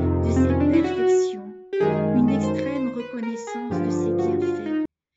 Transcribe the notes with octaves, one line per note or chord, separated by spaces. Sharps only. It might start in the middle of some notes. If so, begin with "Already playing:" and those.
Already playing: F2 C3 D#3
C4
C#4
D4
E4
F#4
G4
F#2 D#3 G#3 G#4
A4
C5
C5
C5
B4
A#4
G#4
G2 D3 F3 G4
F#4
F4
D#4